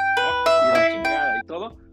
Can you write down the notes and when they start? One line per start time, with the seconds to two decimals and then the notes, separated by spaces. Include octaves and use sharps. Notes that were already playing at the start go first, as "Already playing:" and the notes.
Already playing: G5
0.17 B4
0.46 E5
0.75 E4
1.05 G5